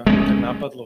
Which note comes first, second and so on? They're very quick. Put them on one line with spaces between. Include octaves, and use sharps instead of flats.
G#3 B3 C#4